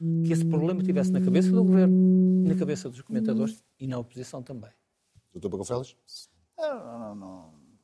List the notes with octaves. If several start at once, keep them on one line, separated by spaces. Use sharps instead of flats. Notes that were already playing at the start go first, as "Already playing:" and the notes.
Already playing: E3
F#3
A3